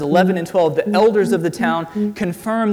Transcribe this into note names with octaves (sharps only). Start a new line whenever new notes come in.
F#3
G#3
A#3
A#3
G#3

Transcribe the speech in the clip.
11 and 12, the elders of the town confirm